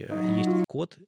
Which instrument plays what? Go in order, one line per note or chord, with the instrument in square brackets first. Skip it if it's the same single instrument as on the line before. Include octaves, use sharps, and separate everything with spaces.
[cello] F#3 [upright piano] D#4
[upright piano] F#4
F4